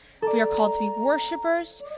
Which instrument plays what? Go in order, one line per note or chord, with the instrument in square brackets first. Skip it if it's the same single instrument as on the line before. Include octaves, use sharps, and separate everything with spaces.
[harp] A4 D5 [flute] A#5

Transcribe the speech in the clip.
We are called to be worshipers,